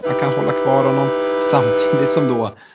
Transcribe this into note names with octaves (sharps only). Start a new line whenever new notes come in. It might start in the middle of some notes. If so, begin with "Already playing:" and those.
D#4 E4 G4 B4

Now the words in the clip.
att man kan hålla kvar honom. Samtidigt som då